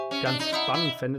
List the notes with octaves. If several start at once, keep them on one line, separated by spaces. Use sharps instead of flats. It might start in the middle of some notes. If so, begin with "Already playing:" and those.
Already playing: G4 C5 E5 G#5 C#6
C#4
D4
D#4
E4 F#5 A#5 D#6 G6
E4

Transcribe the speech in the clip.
ganz spannend fände.